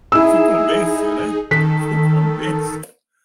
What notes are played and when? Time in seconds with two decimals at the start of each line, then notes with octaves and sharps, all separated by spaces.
0.12 D#4 E4 G#4 E6
1.51 D#3 A4 B6